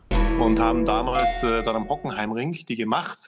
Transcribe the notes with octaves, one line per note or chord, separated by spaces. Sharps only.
E1 G2 B2 E3
F#4 F5